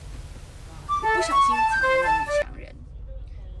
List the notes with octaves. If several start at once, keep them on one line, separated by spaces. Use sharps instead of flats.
D6
A4
E5
C#6
A5
G6
C5
A5
D5